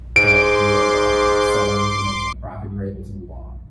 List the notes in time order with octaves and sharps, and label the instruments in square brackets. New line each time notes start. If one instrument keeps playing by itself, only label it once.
[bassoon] G#2 [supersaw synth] C6 D6 [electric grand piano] D7